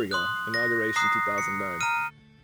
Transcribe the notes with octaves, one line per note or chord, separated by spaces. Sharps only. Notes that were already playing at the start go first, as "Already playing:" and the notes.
Already playing: F7
C6 D#6 F#6
A#6
A#5 D#6 F#6 C7
C#7
A#5 F6 D#7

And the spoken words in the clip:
we go. Inauguration 2009.